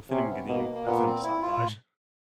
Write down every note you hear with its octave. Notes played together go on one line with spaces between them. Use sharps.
C3 C#4
B3
B2 A#3
A#3
A#2 B3
C4
E4
F4